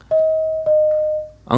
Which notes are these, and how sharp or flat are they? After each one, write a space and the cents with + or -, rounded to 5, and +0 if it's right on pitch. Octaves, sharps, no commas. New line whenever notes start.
D#5 +30
D#5 -25